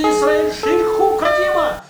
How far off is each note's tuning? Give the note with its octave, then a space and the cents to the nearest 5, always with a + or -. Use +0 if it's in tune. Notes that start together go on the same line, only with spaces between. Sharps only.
G#4 +25
A4 -15
D5 +40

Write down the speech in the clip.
ישראל, שילכו קדימה,